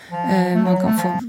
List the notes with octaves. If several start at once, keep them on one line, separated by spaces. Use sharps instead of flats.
F3
A3
F#3
F#3
A3
F3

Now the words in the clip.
eh, man kan få